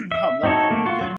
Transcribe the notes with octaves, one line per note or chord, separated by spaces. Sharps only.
E5
C4 D#4 F#4 A4 C#5
A3 A#3
F4 F#4
F#3 F4